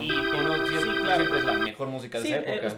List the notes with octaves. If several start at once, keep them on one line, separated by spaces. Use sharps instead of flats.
E4 G4 D#6 G6